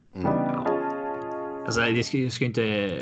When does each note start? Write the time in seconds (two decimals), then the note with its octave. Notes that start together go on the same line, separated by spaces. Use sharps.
0.23 C#3 E3 G3 B3 D4 D#4
0.65 C#4 F4 G#4 D#5 A5